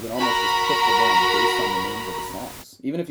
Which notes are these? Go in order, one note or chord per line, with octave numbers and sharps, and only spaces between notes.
F#4 A#4 A#5 B5